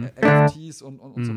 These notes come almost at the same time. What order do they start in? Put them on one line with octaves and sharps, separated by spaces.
A3 D4 D3